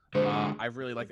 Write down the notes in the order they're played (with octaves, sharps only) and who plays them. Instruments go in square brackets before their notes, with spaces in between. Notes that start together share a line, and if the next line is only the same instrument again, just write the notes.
[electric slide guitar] D3 G#3 [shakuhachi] C5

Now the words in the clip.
Uh, I really like.